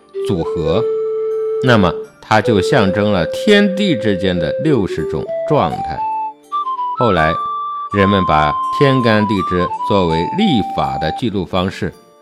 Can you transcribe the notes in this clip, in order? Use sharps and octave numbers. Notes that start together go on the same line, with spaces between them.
G4
B4
A4
B4
A4
B4
A4
C5
C5
F#4
F#4
G4
E5
F#5
F#5
G5
A5
D6
C6
B5
E6
D6
D6
C6
B5
D6
C6
A5
B5
A5
G5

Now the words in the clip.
组合，那么它就象征了天地之间的六十种状态。后来，人们把天干地支作为历法的记录方式，